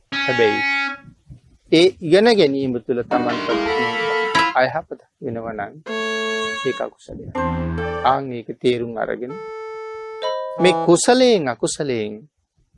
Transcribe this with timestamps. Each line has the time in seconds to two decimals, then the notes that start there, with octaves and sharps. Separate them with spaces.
0.13 C#4
3.11 D#3 G3 D4 D#4 F#4
3.30 A3 C6
3.50 A2 G#3 A#4 F5 C6
3.66 F#4 A4 A5 B5
4.35 E4 F4 E5
5.89 A3 C#5
7.35 E2 C4 D4 C5
7.78 A4 D5 G5
9.29 A4
10.22 C5 D#5 B5
10.57 E3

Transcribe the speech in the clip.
හැබැයි ඒ ඉගෙන ගැනීම තුළ Tamanටත් අනුන්ටත් අයහපත වෙනවා නම් ඒක අකුසලයක්. ආන් ඒක තේරුම් අරගෙන මේ කුසලයෙන් අකුසලයෙන්